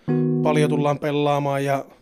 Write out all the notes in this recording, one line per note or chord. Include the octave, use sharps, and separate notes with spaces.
D#3 B3 F#4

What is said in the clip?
paljon tullaan pelaamaan ja